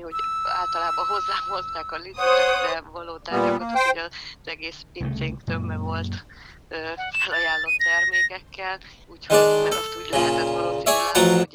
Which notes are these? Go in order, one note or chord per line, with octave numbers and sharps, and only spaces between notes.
E6
C5 C#5 F#5 D#6
A#2 G3 B3
A#3
C5 G5
C2 C#3 A3
F#2 A#2
F#5
E7
A6
D#7
A#6
A#6
D#3 G#3 D4 D5
A4
A#2 C#3
G#4 C#5 D5 E5
A1 F3 F#3 F#5 A5 A#5